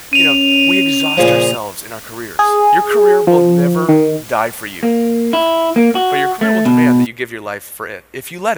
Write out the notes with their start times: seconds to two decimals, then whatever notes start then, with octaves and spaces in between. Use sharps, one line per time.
0.13 C#4 D#7 F7
1.17 A#2 C#3 F3
2.39 G#4
3.27 F3
3.89 D#3
4.83 A#3
5.33 E4
5.76 A#3
5.95 F#4
6.41 A3
6.66 B2